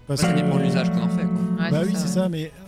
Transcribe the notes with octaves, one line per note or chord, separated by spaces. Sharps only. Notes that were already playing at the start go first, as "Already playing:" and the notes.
F3 F#3 A3 F#4 D5 F5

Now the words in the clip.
Parce Après, ça que- dépend de l'usage qu'on en fait quoi. Ouais, bah oui, c'est ouais. ça, mais,